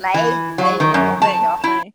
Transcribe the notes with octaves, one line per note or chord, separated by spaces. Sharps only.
E3
F#3
D#3
F#2
A5
E4